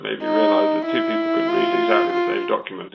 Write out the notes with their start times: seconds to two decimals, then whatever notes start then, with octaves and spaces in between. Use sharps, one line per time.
0.23 D#4
0.86 E4
1.49 F4
2.13 F4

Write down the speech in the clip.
made me realize that two people can read exactly the same document